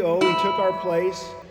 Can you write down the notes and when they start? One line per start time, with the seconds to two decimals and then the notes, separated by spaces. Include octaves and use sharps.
0.21 E4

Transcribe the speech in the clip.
owe, He took our place.